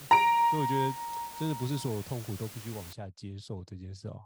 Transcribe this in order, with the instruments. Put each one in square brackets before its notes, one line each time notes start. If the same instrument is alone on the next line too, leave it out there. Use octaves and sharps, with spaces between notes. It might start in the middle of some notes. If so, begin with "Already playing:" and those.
[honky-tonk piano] A#5 D7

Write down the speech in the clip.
嗯、所以我觉得真的不是所有痛苦都必须往下接受这件事哦。